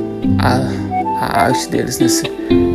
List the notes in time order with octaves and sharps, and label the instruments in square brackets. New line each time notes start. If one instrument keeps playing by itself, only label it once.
[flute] D#4
F#5
A5
F5
A5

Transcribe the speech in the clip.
a, a arte deles nesse